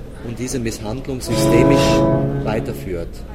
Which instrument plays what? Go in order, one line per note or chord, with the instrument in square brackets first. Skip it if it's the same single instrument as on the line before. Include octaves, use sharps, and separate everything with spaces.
[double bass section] F1 B1 C#3 [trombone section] A2 E3 E4